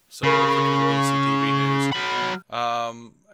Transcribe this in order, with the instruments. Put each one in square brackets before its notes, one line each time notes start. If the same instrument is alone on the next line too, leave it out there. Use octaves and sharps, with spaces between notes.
[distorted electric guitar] C#3 [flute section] A#4 B5 C#6
[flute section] C#6
[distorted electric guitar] F#3 B5 [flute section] F6